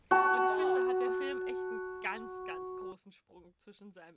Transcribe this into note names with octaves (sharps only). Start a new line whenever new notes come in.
F#4 A5